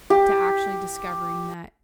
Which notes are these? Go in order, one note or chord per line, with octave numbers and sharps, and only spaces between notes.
G4